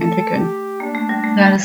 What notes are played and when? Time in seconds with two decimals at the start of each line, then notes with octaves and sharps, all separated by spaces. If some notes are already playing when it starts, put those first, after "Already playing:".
Already playing: A3 A4
0.37 G4
0.80 A#3 D4
0.95 A3
1.09 G3
1.24 A3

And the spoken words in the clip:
entwickeln. Ja, das